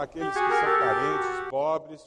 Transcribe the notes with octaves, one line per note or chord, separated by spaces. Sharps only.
G4
F#4 G#4
G#4 A#4
G4 A4
G4
F#4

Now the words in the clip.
aqueles que são carentes, pobres